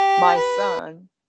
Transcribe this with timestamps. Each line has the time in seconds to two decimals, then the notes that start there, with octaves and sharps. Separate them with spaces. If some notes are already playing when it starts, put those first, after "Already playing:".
Already playing: G4
0.37 B4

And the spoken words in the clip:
my son,